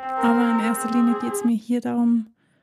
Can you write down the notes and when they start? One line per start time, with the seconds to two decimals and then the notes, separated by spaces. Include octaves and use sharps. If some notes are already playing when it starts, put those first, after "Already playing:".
Already playing: C4
0.18 A#4
0.77 G#4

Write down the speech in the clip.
aber in erster Linie geht es mir hier darum,